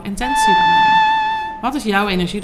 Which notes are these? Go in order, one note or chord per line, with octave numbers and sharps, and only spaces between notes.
A5